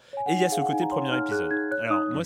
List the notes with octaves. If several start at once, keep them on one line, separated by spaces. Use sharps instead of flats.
C#5 G#5
F#5
D#4
F#5
G#4 F5
F#5
D#4 G#5
A#5
C#5 C6
D#4 F6
G#4 F#6
D#4 G#6
C#5 F#6
D#4 D#6